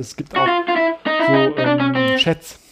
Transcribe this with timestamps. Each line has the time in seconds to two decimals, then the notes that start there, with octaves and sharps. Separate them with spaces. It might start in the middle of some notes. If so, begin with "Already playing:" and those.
0.36 F#4
0.47 F4
0.68 F4
0.76 E4
1.07 D#4
1.19 E4
1.34 D#4
1.58 D#4
1.66 D4
1.80 C#4
1.95 C4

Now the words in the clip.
ist, es gibt auch so ähm, Chats.